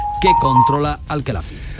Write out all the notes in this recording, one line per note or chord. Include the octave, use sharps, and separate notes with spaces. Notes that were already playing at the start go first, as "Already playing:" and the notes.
Already playing: G#5
A#5
C6
A#5